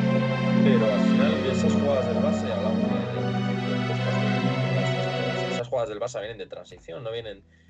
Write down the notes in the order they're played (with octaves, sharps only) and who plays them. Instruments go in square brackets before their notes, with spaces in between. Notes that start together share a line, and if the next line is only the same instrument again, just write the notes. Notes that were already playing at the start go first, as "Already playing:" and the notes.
Already playing: [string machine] C3 F#3 A3 C4 C5
E5
G2 F#3 A3 D#5
D#5
B2 G3 B3
F#5
E5
C5
C3 F#3 B3 E5
F#5
E5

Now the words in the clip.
Pero al final de esas jugadas del Barça, y hablamos del principio del podcast del tema de las transiciones, esas jugadas del Barça vienen de transición, no vienen